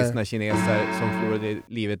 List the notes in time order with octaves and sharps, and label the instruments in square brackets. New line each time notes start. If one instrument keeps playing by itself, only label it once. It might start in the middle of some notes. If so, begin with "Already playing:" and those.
[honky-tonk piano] F#2 A2